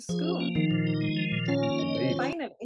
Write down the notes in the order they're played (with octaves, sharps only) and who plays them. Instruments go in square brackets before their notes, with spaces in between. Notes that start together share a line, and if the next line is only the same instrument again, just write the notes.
[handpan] F3 [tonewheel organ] G#4
[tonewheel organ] C#4
A#3
[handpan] D#3 [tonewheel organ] F3
[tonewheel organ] A#2
D#4
G#3
F3
A#2
[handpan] C#4 [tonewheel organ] F4
[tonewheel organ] A#3
D#5
C5
F4